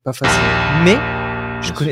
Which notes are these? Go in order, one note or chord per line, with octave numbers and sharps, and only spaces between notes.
A#1 D#2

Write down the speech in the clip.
pas facile. Mais je Bien connais